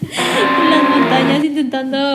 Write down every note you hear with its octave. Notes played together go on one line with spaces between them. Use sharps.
F2 B3 F4 F#5
F#3 C4 C#4 C5 D5
E3 F#3 A#3 F4